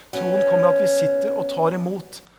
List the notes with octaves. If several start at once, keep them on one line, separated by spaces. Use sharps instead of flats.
F#3 B3 C#4